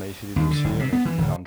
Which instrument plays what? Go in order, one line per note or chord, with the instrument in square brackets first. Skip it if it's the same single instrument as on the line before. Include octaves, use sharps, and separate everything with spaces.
[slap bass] D#2
D3
D#1
C3
B3
E3
D1